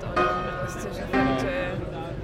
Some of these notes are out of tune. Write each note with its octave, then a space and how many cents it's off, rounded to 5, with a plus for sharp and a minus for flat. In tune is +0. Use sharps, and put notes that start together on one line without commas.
F#4 -35 C5 +0 D#5 +0
C4 +20 G4 +0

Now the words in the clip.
o ňom. Proste, že fakt, že...